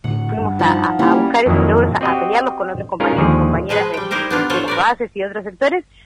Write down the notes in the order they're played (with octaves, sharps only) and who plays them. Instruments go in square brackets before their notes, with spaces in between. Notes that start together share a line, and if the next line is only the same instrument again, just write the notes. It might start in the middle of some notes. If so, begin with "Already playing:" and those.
[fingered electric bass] A2 D3 [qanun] F#5
[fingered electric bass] G2 G3 D4
[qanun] F3 D#4 F#5
[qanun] G3 C#4 E4 [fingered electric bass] A#3
[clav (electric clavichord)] F2 D#3 F#3 A#3 E4
C4 F#4 G4 D#5 F#5
G#3 C#4 D#4 F4 A#4
D#2 D3 F3 G#3 G#4
[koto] F3 G#3 G#4 B4
G3 G5
D#4 E4 G4 A#4 C5
B3 D4 F4
F4 A4 C5 C#5
A#4 B4 D5